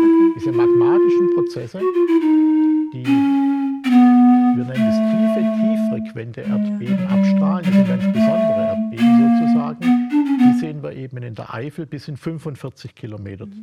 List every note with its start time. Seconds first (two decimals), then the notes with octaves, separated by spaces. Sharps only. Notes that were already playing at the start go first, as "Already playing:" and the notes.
Already playing: E4
0.41 E4
0.52 F4
1.79 F#4
1.93 F4
2.07 E4
2.21 D#4
3.06 C#4
3.85 C4
3.90 B3
4.76 A3
6.44 G#3
6.87 G3
6.97 F#3
7.08 G3
7.64 F#3
7.71 G3
7.85 F#3
8.00 G3
8.14 A3
8.98 A#3
9.83 B3
10.11 D4
10.25 C#4
10.38 B3